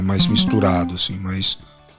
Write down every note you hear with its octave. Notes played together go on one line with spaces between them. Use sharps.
F3
A#3
F#3
C4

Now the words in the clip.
Mais misturado, assim, mais